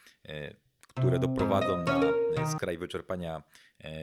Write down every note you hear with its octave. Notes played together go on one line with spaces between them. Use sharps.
C3
G#2
D#5
C#4
A#4
D#3